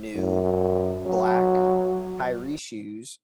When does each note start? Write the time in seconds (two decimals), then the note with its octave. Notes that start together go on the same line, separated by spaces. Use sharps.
0.15 F#2
1.06 F#3